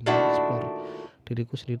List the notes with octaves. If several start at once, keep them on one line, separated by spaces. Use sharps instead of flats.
A#2 D#3 A3 D4 E4 F#4